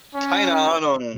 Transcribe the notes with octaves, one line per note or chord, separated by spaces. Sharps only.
C#4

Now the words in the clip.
Keine Ahnung.